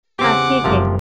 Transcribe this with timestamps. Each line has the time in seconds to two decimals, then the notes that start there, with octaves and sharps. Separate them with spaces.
0.19 E2 C#3 C4 G4 F#5 D6
0.64 F#1 D2 C3 F3 G3 A#4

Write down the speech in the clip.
Así que,